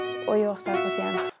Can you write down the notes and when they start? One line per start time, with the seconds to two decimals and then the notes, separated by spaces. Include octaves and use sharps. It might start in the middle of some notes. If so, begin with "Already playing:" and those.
Already playing: F#4 D#5
0.66 F4
0.73 F#4 E5
1.14 F#4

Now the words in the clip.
å gjøre seg fortjent